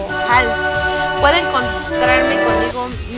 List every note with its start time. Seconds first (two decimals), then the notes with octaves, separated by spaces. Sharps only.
0.09 D4 F#4 F#6
1.89 E4 D5
2.13 A2 D#3 F#3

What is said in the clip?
Hall. Pude encontrarme conmigo,